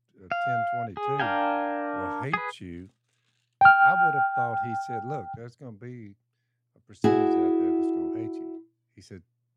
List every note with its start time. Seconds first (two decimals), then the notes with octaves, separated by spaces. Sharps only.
0.32 F5
0.97 G#4
1.20 D4 A#4 F5 G5 G#5
2.33 G#4 B4
3.61 G5 F6
7.04 E4 F#4 G#4 G#5